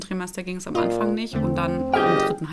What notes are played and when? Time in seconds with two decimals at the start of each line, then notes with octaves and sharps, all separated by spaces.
0.75 A#2 F4 D#5
1.33 E2 D3 A3 C4
1.94 G1 G4 G#4 D#5 G5 F6 G6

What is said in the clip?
Trimester ging es am Anfang nicht und dann im dritten